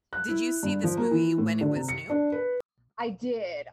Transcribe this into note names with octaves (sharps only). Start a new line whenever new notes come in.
F#6
E4
G2
F3
A#3
E3
A2
D3
C3
C#7
D4
B4